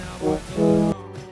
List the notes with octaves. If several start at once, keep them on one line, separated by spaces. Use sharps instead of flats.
D#3 F#3
E3 G#3